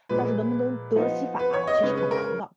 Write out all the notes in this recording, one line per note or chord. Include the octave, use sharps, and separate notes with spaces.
A#2 F3 G#3 B4
F3 B3 D#4
B4
C#5
D#5
C#3 G#3 C#4 B4
B4
A#4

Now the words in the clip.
但是能不能得而其法，其实很难的。